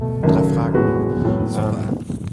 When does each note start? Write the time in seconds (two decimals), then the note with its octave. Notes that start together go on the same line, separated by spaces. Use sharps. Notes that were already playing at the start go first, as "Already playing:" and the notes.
Already playing: B2 A3
0.23 G#1 F#2 C#3 F#3 A3
0.74 A2 G#3 B3 F#4 B4
1.25 A2 F#3 B3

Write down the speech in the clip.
Drei Fragen. Super.